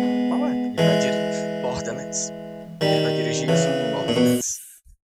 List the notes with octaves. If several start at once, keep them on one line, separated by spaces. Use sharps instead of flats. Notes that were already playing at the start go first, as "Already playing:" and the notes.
Already playing: G#3 B3
E3 G#3
D#3 G3
C#3 E3
A#2
B2